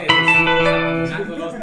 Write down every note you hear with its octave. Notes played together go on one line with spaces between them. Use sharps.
E3 B5
A5
E3
B4
E3
D5